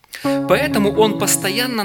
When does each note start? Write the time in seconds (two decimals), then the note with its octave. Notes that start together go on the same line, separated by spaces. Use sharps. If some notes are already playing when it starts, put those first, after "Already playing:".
0.24 C#3 C#4
0.49 D#2
0.71 C#3
0.95 E3
1.19 C#3
1.42 C#3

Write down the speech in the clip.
Поэтому он постоянно